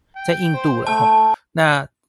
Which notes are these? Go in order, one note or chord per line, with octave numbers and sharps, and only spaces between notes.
G5
C5
A3 G5 A5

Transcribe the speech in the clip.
在印度了哈。那